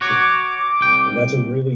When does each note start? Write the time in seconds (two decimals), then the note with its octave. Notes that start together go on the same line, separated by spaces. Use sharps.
0.01 F#4 C#5 D6
0.81 C2 G5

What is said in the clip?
team, and that's a really